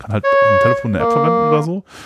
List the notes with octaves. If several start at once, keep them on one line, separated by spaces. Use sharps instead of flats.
C#5
A#3